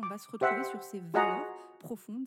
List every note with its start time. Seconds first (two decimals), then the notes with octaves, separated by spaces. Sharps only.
0.03 D6
0.41 G4 C5 E5 F#5 G5
1.14 F4 F#4 G#4 D#5 F#5 A#5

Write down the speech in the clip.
On va se retrouver sur ces valeurs profondes.